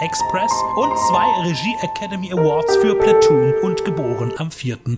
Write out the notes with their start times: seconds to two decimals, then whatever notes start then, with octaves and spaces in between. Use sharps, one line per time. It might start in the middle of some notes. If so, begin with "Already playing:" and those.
Already playing: A5
0.20 A#5
0.51 C6
0.82 A#5
0.91 C6
1.02 A#5
1.13 A5
2.37 A#4
2.68 G4
3.00 A4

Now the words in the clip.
Express und zwei Regie Academy Awards für Platoon und geboren am 4.